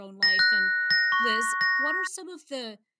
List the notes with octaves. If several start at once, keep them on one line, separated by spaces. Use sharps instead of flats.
A#6
F#6
A#6
C#6
A#6